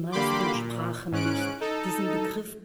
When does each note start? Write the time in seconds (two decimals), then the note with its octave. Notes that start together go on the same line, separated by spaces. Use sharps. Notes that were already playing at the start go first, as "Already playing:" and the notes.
0.12 D3 A#3 G4 B5 C6 D6
0.54 A#2
1.12 G#2 C#4 F#6 D7
1.61 D#4 A4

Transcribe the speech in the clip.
meisten Sprachen nicht. Diesen Begriff